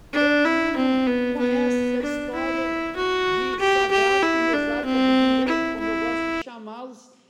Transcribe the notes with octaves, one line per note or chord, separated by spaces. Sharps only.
D4
E4
C4
B3
B3
D4
E4
F#4
G4
G4
E4
D4
C4
E4
E4